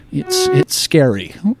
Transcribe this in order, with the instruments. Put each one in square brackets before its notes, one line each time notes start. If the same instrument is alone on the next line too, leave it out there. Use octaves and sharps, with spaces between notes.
[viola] F#4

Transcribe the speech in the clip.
It's it's scary